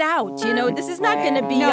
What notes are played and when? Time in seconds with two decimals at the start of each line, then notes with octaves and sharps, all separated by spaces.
0.21 C#3
1.01 D3
1.40 C#3